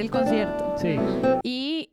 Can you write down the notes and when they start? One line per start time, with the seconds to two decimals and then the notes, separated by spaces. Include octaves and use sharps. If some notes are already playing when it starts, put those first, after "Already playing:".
Already playing: D3 G3 B3 A4
0.14 C4
0.26 B2 A3 D4 E4
0.97 C3 F#3 B3 E4 A4
1.23 C4